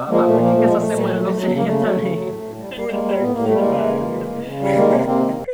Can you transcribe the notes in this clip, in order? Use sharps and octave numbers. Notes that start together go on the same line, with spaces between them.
F3 G#3 A#3
A#2 A3
F3 A#3
A#2 A3
G#3
A#2 A3
A#2
F#3
F#3
F#3
C#3
A#3
C#3 A3
F#3
C#3
F#3
A2
A2
G3
G3
G3 G#3 A#3
G3
A2 B3
A2 A#3
A3
G3
G#3 A#3
C#3
C#3
E3
C#3
C#3
C#3
G3
D#3 G#3 A#3
C3
C3 A#3 C4
D#3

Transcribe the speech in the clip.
Olha lá. Por que, que essa semana não seria também? Puta que pariu, viu?